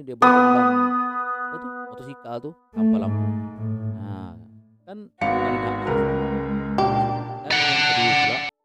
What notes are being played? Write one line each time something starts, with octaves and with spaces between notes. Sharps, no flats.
B3 D#6
A3
G#2
A2
G#1 B3 F#4 F5 C#7
C#2 G#3 A#4 B4
A#2 D4 G4
D5 F#5